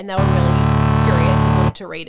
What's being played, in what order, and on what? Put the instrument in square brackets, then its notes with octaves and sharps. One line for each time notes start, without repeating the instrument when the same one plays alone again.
[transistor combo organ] D2 A2